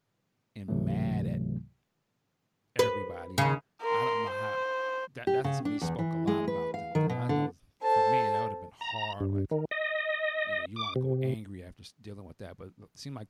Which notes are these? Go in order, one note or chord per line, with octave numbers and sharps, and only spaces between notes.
C#2 G#2 C3 E3 F#3 A3
B4
D#2 C#3
A#4 C6
C5
G4
C#3
D4
E2
E3
G#3
B4
F5
D#3
B2
D3
A4 C5 A5
A#5
G2
D#3
D#5
D6
C3